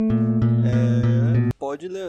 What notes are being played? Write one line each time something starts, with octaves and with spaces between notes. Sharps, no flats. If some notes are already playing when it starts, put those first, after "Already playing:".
Already playing: A3
A#2
A#2
A#2
A#2
B2